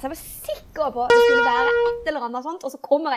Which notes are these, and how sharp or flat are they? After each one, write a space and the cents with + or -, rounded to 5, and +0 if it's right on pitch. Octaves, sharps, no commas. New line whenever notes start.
A#4 +25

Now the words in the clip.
Så jeg var sikker på det skulle være et eller annet sånt, og så kommer